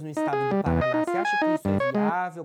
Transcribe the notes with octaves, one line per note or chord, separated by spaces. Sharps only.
D#4
G#4
G3
E2
D#5
D#4
F4
G#5
D#4
G2
C#5
G#3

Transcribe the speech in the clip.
no estado do Paraná? Você acha que isso é viável?